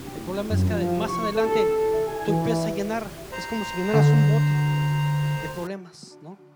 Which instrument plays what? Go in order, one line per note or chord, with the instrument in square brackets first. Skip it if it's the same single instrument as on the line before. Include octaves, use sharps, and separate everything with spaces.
[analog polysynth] F#2
F3
C#6
A4
G#5
E3
[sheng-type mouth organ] C5 A#5
[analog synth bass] D3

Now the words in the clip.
el problema es que más adelante tú empiezas a llenar, es como si llenaras un bote de problemas, ¿no?